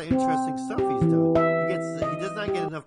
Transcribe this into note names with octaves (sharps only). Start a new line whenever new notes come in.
C4
G4
E3
E5
D#5
G4